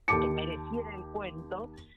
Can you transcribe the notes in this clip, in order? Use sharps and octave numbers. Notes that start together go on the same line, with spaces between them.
D#2 G4 A5 D6 C#7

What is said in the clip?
que, mereciera el cuento